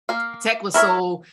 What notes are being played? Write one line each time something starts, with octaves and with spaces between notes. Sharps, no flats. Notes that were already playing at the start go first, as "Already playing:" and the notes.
A#3 F5
E4 A#4 C#5 E5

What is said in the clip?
tech was so